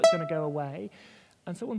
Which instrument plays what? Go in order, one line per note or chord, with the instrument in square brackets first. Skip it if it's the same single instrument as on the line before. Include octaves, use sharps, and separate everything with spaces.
[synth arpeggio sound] E5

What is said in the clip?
it's going to go away, and someone